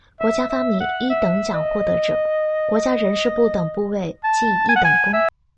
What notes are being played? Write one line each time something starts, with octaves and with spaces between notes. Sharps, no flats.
E5
E5
F#5
E5
D#5
A5
G#5
F#5
G#5
E5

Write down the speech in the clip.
国家发明一等奖获得者。国家人事部等部位记一等功，